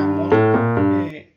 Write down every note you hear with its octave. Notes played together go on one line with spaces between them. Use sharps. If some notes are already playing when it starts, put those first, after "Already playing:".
Already playing: G2
A2
A#2
G2